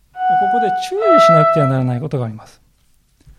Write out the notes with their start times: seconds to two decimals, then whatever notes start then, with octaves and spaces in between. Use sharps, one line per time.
0.16 F#5
0.99 E5